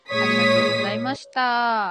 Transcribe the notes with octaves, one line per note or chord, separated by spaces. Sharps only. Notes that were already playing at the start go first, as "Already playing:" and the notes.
A#2 G#3 C#5 D#6 B6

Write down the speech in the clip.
ありがとうございました。